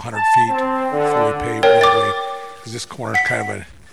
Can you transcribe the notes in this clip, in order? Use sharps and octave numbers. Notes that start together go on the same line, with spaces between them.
A5
C4
D3
A#4 C#5 G5
D6 A6
F#5 B6